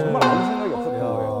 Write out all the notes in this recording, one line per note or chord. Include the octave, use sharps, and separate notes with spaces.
B3 F#4 C5